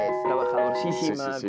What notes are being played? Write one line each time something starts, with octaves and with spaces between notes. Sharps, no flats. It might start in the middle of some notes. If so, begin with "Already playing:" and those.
Already playing: D#5 G#5
F#4
F#4 A#5
B4
D#5 G#5
F#4
F#4